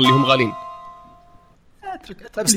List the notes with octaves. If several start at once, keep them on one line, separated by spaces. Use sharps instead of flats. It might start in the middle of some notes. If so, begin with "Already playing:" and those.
E5 F5 C6 D#6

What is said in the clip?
اللي هم غاليين. بس